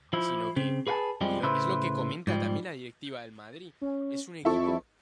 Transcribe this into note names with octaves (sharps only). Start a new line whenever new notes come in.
F3 E4
C#3 C4
G#4 B4 F5 F#5 G#5 A5
F2 F3 G3 G#3
A2 C#3 B4 C5 E5
G#2 F3 G3
C#4
F2 F3 E4 A4 C#6